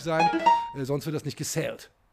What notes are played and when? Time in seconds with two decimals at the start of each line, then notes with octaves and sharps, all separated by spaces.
0.19 G#5
0.26 A#4
0.33 E4
0.39 E5
0.46 A#5